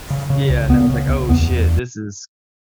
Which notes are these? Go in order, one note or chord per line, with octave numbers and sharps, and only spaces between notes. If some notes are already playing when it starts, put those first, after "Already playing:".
C#3
C#3
C#2
C#2 B3
C#3
C#2
E2 B3
E2